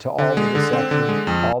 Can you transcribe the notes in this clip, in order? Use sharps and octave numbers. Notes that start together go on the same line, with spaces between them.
D3
G#3
D3
C4
D3
G#3
F2